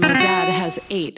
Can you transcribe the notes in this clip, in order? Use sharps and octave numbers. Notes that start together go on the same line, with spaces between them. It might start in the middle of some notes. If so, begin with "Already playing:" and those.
D#4
C#4
C4
F#4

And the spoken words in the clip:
my dad has eight